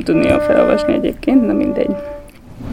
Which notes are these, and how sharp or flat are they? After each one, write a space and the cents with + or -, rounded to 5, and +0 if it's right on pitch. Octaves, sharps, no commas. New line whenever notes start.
D4 +25
D4 -20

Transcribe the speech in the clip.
tudni jól felolvasni egyébként, na mindegy.